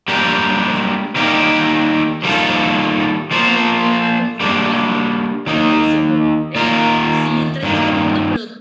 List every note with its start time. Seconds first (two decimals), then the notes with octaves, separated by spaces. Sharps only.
0.08 G3 A#3 D4 G4 A#4
1.16 D#3 G3 A#3 D#4 G4
2.24 D#3 G3 A#3 F4 A4
3.31 F3 A#3 F4 C5
4.40 G3 A#3 D4
5.47 D#3 A#3 D#4
6.55 D#3 A#3 F4 A#4
7.63 G2 D#3 A#3